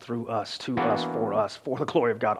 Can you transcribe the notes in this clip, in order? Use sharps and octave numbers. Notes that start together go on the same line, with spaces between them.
E3 A#3 B3 D4 F#4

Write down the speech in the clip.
through us, to us, for us, for the glory of God.